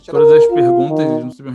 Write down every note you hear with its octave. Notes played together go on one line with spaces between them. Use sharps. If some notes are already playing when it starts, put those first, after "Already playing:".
A#4
F4
D#3